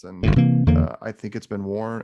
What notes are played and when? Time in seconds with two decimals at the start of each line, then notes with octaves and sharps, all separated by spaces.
0.23 G1 D2 A2
0.36 C3 E3 A#3
0.66 E2 D3 A#3